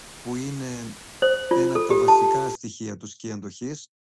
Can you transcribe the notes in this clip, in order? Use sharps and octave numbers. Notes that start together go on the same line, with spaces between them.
C5
F4
A4
G4
A5